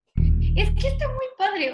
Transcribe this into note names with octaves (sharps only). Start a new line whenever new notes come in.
D#1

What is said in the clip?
Es que está muy padre.